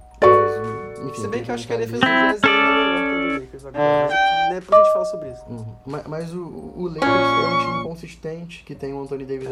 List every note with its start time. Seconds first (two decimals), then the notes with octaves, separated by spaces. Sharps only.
0.22 F#4 A4 B4 D5 C#6
2.03 C4 E4
2.44 C#4 A4 D5
3.76 D3
4.12 G5
4.72 D#5 D6
7.02 A#2 C#4 C#5 C#6